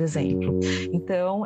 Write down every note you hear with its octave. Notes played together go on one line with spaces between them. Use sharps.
F#2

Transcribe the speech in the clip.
exemplo. Então,